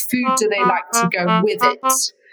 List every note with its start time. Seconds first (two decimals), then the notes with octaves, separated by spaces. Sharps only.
0.25 C4
0.59 B3
0.93 A#3
1.27 A3
1.61 B3
1.84 C4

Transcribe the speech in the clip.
food do they like to go with it?